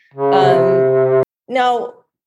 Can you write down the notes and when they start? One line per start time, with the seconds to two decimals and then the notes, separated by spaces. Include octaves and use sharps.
0.14 C#3
0.41 C3